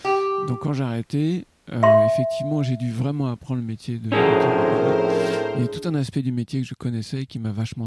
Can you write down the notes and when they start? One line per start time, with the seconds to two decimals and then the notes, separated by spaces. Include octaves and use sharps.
0.05 G4
1.83 E5 C6
4.12 F2 A2 C#4 D4 G#4 A#4 C5